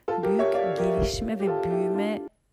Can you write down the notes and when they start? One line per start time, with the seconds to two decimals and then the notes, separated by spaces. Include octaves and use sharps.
0.08 F4 A4
0.23 G4 A#4
0.39 C#5 E5
0.54 D5 F5
0.77 G4 A#4
1.40 G4
1.47 F4 A4
1.70 E4 G4
1.94 D4 F4